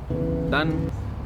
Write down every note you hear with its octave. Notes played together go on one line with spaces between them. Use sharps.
E2 C#3 E3
F2 C#3 E3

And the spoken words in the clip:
dann